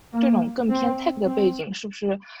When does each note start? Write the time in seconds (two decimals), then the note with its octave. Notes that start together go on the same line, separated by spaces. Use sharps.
0.13 A#3
0.69 C4
1.25 C4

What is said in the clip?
这种更偏 tech 的背景，是不是？